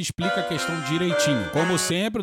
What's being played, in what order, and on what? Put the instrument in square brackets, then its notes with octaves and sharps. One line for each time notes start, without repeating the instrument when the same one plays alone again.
[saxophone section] F3 B3 F4 B4 D5 F5
C4 F4
C3 D#3 D4 C5 D5
F#3 G#3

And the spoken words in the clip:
explica a questão direitinho. Como sempre,